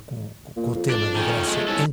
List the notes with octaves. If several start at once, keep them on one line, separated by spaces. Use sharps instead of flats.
A#2
F2
D4
D#3 C#4
G#3 A3
C2 C#4 A4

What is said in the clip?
com, com, o tema da Grécia em